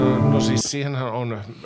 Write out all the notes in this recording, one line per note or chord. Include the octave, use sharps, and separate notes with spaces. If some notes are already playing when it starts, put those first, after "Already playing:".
Already playing: A2 D4 G4
A2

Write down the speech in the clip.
No siis siihenhän on,